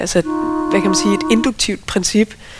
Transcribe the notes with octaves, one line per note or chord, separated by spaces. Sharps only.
D#4 F4 C#6 F#6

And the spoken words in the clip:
Altså, hvad kan man sige, et induktivt princip,